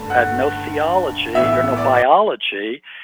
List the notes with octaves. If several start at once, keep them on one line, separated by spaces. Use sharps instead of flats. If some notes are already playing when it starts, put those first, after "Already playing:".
Already playing: G2 D3 A3
F#5 F#6
A2 E3 B3 E5 E6
D5 D6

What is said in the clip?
I had no theology or no biology